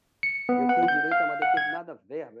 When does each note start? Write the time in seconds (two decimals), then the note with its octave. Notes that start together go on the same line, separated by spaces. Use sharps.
0.23 C#7
0.49 B3
0.69 F#5
0.88 G6
1.12 F5
1.42 F#5
1.57 G#6